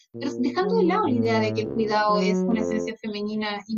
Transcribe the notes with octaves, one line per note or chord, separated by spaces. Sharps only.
A#2
F#3
A2
C#2
F#3
F2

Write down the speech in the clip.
pero dejando de lado la idea de que el cuidado es una esencia femenina y